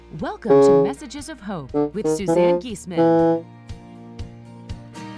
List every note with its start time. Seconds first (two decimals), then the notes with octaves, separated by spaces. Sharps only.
0.50 C#3
1.74 D3
2.04 D#3
2.27 E3
2.35 F3
2.97 E3